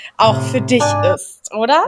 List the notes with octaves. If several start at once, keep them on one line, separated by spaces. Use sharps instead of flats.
A2 C3
G#2 D4 D5 G#5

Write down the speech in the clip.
auch für dich ist, oder?